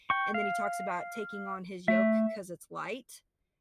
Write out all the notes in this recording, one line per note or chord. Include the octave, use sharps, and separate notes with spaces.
G5 C#6
F5
A3 E5